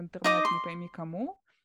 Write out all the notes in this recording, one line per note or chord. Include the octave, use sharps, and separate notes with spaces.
D#4 D#5 D6
C6